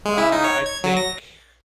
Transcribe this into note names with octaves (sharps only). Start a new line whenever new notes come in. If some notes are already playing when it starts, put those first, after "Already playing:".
G#3
E4
D#4
C#5
G#6
F#3
A#6